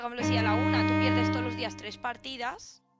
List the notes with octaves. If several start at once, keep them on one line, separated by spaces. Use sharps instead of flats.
G2 D#4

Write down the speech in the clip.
ejemplo, si a la una tú pierdes todos los días tres partidas,